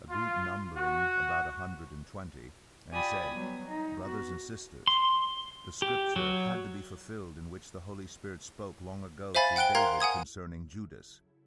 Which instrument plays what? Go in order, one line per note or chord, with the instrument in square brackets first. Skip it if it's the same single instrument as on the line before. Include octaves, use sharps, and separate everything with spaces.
[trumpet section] F4
F#4
[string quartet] F4 G4 D5 G#5 B5 D#6
F#3 G3 B3
D#4
B3 F#4
[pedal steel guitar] C6
G4
F#3
[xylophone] C5 E5 F5 G#5 B5 A6
F#5 G5 F#6 D7 G7
A#4 F5 A#5 C6 G#6
F#5 G#5 D#6 G#6